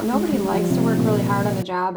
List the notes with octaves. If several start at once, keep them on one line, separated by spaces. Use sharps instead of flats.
G#3
G3
G3
F3
C3
A#2